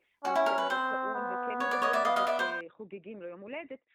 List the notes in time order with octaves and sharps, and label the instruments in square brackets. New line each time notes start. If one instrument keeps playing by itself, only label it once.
[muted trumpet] C#4 [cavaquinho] F#4
[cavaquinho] E4
A#4
B4
[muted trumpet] C4 [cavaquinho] C5
[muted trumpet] B3
[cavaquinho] C#5
D5
C#5 D#5
D5 E5
[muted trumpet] B3 [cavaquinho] D#5 F5
[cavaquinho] D#5 F5
D5 E5
C5